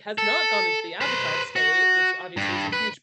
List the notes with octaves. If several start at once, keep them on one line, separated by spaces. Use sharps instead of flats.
A4
B4 C5
F#4
G2
B4